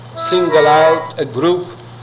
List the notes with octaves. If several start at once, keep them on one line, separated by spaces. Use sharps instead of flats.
E4
A#4 C#5 B5 C#6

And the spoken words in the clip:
single out a group